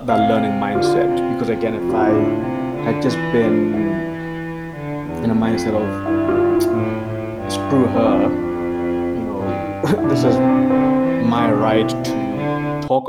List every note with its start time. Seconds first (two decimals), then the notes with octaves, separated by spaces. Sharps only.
0.09 C3 F5
0.75 D3 F4
1.08 C3
1.74 F2
1.89 F4
1.99 E4
2.08 A2 D4
2.42 C3
2.75 D3
3.08 E3
3.40 F3 D4
3.74 E3 E4
4.74 D3
5.07 E2
5.40 F2
5.74 G2
6.06 E4
6.28 F4
6.51 E4
6.72 A2
7.06 A2
7.39 G2
7.94 C4
8.05 F2 D4
9.38 G2
9.98 E4
10.04 B2 D4
10.26 C4
10.37 C3
10.49 D4
10.70 D3 C4
11.03 E3
11.37 B2 D4
11.70 E4
12.03 C3 E4
12.36 D3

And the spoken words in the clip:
that, that learning mindset. Because again, if I had just been in a mindset of screw her, you know, Mhm. this is my right to talk